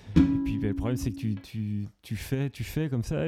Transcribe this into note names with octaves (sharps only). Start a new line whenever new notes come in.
C#4 E4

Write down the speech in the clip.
et puis bah, le problème c'est que tu, tu, tu fais tu fais comme ça